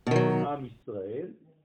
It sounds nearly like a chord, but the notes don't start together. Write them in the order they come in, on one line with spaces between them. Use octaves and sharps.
B2 D#3 F#3